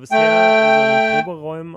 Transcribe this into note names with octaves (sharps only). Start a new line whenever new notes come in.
A3 G5